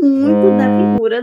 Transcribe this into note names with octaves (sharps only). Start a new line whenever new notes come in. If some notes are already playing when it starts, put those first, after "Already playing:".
G#2